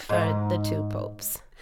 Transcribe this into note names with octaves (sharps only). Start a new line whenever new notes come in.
G#2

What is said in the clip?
för The Two Popes.